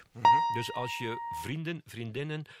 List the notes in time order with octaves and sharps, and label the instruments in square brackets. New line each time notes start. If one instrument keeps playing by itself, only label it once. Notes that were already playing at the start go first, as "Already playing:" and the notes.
[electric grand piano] A#5